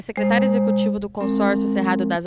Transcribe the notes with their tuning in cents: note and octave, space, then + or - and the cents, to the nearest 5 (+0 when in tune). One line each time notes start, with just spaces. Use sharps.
G#3 -30 C5 +15
G#3 +0 C4 +25 A#4 -35